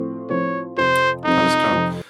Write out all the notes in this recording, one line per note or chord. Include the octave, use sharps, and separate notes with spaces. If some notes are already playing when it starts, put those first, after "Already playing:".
Already playing: A2 F3 C4
A2 F3 C4 C#5
F2 C3 F3 C4 C5
F2 C3 F3 C4 D#4
F2 C3 F3 C4